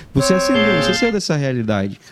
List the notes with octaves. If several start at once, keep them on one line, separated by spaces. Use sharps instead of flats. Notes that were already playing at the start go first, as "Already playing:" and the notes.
C4 C#5
A#2 G#4 F5 A5 C6 G6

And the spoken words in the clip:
Você acendeu, você saiu dessa realidade.